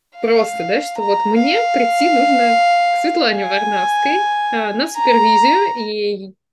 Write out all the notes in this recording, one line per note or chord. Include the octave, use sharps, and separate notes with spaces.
F5
A#5
F5
G#5
A#5